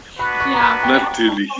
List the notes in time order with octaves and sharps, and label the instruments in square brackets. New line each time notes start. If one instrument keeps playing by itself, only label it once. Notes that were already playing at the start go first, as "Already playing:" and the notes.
[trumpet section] B3 D4 F#4 B4 [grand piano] B5
[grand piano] C#6
A#5
B5
G5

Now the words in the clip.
ja. Natürlich.